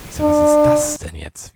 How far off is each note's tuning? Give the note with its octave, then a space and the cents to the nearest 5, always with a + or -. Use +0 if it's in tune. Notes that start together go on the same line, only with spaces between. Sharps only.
D4 +25